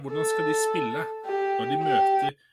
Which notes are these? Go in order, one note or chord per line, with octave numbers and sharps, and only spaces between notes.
A4
G4
G4